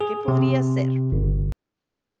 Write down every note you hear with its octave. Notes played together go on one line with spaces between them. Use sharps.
G#4
C3
G1